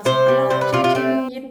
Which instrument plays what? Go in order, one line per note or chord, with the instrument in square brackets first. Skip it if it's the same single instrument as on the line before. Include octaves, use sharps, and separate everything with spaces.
[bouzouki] C3 C5
G3
C3 C5
B4
C3 F4
F4
A3 C4